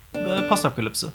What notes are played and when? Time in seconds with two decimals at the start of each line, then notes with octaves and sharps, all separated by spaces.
0.14 D3 D4
0.37 D4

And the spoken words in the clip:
äh, Postapokalypse.